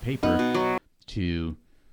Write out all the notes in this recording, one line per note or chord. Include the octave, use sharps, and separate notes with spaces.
B3 D#4
B2
F#3